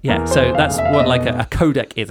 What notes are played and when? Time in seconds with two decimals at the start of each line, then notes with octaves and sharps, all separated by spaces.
0.08 E2 A#4
0.31 C5
0.39 F1
0.55 F5
0.70 F1
0.78 E5
0.85 F5
0.93 E5
1.00 B2 D#5